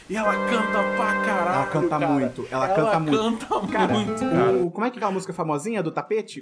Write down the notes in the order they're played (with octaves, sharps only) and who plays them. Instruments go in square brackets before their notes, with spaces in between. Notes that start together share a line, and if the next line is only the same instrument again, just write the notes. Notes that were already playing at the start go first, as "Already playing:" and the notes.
[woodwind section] G2 D#3 G3 G4 C5
[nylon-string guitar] D#4
A#2
A3
C4
C#3
B3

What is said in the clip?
E ela canta pra caralho. Ela canta cara. muito, ela canta muito. canta Cara, muito, cara. O, como é que é aquela música famosinha do tapete?